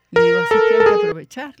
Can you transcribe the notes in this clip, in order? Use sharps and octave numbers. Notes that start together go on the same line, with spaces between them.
A#4
A4
A4
G#4